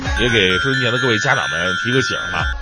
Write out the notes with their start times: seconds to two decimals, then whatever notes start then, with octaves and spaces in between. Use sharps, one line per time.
0.07 G#6
0.17 G6
0.28 F#6
0.50 F6
0.74 A6
0.96 G#6
1.31 F#6
1.43 G6
1.54 F#6
1.65 F6
1.93 G6
1.99 F#6
2.34 F6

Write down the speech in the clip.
也给收音机前的各位家长们提个醒哈，